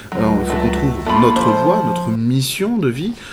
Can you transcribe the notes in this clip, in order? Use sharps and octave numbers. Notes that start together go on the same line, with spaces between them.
C#2 F#3
F#3 A3
A3 A#3 F4 B5
F3 C5